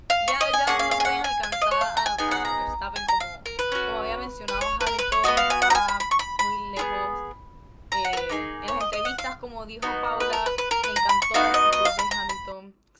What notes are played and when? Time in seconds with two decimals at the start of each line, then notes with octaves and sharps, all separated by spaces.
0.10 F5
0.28 C#6
0.41 D#5
0.53 G#5
0.67 A#3 C#4 G#4 F#5
0.79 F5
0.91 F5
1.00 G#5
1.05 F#5
1.24 G#5
1.43 G#5
1.52 F5
1.61 D#5
1.71 C#5
1.81 F5
1.97 A#5
2.06 G#5
2.18 B3 D#4 G#4 G#5
2.31 F#5
2.45 A#5
2.96 G#5
3.08 A#5
3.20 F5
3.46 A#4
3.59 B4
3.72 C#4 F#4
4.48 B4
4.61 C#5
4.81 B4
4.87 A#4
4.99 B4
5.12 C#5
5.24 B3 D#4 F#4 D#5
5.37 F5
5.50 G#5
5.62 F#5
5.70 A#5
5.75 G#5
5.88 B5
6.00 B5
6.11 C#6
6.19 B5
6.39 B5
6.77 B3 F4 G#4
7.92 A#5
8.05 F#5
8.13 A#4
8.17 B4
8.30 A#3 D#4 G#4
8.68 C#5
8.80 D#5
8.93 D#5
9.05 F#5
9.18 F5
9.82 B3 D#4 F#4
10.20 B4
10.33 A#4
10.46 B4
10.58 B4
10.71 A#4
10.84 B4
10.96 A#5
11.09 B5
11.22 C#6
11.34 B3 D#4 F#4 F5
11.54 D#5
11.73 D#5
11.85 F5
11.99 B5
12.11 A#5
12.29 B5